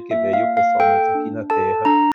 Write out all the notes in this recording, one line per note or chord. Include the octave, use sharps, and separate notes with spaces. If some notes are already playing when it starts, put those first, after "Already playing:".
Already playing: F4
A#3 E5
F5
A#3
F5
A4 G5
D4
A4 A5
D4 A#5